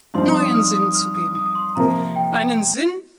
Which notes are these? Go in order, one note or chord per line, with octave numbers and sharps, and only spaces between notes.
G2 F3 C4 D#4 C6
D#6
D#6
F6
D#6
F6
D#6
D#6
D#6
C6
C3 F3 A#3 A#5
G5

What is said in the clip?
neuen Sinn zu geben. Einen Sinn,